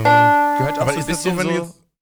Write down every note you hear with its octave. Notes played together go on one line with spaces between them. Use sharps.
D4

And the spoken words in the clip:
Ähm, Gehört auch aber so ein bisschen so, so,